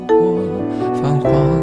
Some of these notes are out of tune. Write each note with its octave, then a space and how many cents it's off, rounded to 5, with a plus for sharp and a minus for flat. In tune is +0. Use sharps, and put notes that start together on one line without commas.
E4 +0 A4 +0 A5 +0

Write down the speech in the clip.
泛黄